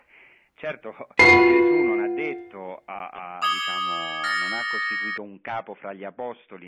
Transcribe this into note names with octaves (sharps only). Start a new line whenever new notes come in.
F4 F#4 B4 C7
D6 D#6 G#6 C#7 G7
F6 A6 A#6 C#7